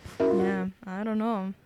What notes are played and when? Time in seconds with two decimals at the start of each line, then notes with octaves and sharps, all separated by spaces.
0.20 C#4 E4 F#4 A#4
0.30 F4
0.39 F#4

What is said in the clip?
Yeah, I don't know.